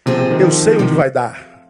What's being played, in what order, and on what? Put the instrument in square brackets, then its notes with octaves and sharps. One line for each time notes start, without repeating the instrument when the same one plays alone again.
[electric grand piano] C3 [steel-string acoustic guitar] F3 C4 G#4
[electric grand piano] C3
D#3
F3
[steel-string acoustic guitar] C3 D#3